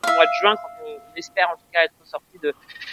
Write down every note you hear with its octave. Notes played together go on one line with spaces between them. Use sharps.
E5 F5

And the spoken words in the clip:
du mois de juin, quand on, on espère en tout cas être sorti de,